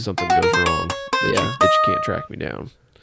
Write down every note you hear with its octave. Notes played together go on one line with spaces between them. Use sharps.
F4
F#4
A#4
C5
C#5
C#5
C5
C#5
D#5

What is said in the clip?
something goes wrong that Yeah. you that you can't track me down.